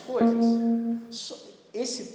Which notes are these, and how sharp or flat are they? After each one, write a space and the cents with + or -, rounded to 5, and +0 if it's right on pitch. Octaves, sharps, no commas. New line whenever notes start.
A#3 -15